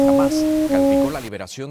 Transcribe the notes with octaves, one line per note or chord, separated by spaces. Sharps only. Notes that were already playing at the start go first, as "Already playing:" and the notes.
Already playing: C#4
D#4
C#4